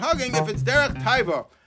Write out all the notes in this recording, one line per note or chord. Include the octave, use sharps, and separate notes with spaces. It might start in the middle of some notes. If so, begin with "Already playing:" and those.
F3
C#3
D#3
C3
A#2
C#3
C3
D#3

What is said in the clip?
hugging, if it's derech taiva?